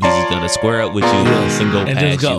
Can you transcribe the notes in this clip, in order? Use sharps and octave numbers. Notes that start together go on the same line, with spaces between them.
F4 C#5 D5 A5 A#5 C6
A#2 B3 F4 G#4 D5 A#5
B2 D#3 G#3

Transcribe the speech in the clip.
He's just gonna square up with you Yes. and go And past go.